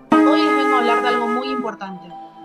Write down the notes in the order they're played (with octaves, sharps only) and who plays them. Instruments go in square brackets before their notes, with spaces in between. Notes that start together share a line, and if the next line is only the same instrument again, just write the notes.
[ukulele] D#4 [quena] G#4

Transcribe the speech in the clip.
Hoy les vengo a hablar de algo muy importante.